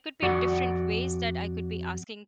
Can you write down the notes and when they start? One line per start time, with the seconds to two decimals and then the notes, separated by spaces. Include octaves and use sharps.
0.22 F2 F#4 D5 F#5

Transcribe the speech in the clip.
could be different ways that i could be asking